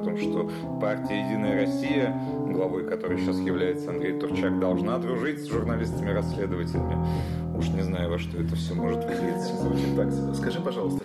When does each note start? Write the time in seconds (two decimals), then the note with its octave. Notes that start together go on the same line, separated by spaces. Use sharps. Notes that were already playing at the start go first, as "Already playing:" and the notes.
Already playing: G#3
0.22 E3
0.63 C3
1.04 C3
1.45 C#4
1.85 C3
2.27 D3
2.67 A3
3.08 F#2
3.48 D3
3.89 D3
4.30 F#2
4.71 F3
5.11 D3
5.52 E1
5.93 E1
6.33 E1
6.74 E1
7.15 E1
7.56 E2
7.96 E1
8.37 E2
8.78 A#3
9.19 F#3
9.60 C#2
10.00 A#3
10.41 F#3
10.82 C#3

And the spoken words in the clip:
том, что партия «Единая Россия», главой которой сейчас является Андрей Турчак, должна дружить с журналистами-расследователями. уж не знаю, во что это все может вылиться. Звучит так себе. Скажи, пожалуйста,